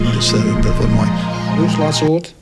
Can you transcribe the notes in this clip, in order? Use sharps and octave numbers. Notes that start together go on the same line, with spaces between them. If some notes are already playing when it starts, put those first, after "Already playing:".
Already playing: A#2 F3 G#3 D#5 C6
A#5
G#5
G5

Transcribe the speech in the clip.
Ja. Dus uh, dat wordt mooi. Loes, laatste woord?